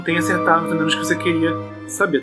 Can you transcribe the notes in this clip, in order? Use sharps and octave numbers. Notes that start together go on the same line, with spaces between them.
G#2 D#4 B4 D6